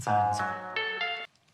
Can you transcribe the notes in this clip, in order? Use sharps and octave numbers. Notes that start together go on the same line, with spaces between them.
G#2
F#3
A4
F5